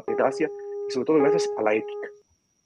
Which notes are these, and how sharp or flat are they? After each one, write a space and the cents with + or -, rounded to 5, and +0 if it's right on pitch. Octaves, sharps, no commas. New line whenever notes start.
G#4 -35
G#4 -10